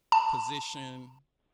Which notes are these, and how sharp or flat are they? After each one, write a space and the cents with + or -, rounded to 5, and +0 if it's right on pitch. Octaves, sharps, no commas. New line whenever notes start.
A5 +20